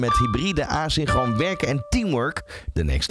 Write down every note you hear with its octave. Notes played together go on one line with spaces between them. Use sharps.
D6 G6
D5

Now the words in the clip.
met hybride, asynchroon werken en teamwork. De next